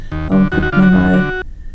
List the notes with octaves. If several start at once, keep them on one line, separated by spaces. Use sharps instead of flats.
D#2
D3
D#2 F#4
F#4
D3 F4
F#4
D#2
D3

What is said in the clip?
ähm, guckt man mal,